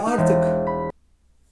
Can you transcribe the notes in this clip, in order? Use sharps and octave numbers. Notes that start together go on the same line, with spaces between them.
D#4
E1
B5